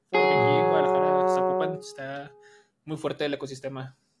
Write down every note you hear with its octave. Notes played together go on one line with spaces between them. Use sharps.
F#3 G#4